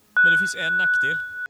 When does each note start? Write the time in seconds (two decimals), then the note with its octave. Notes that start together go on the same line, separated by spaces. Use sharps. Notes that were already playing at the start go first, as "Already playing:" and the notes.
0.17 F#6